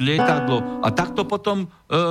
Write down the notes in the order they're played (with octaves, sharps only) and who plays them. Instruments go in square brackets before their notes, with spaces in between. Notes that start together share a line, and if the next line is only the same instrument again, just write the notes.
[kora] B3 C#4 D4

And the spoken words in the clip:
lietadlo. A takto potom e,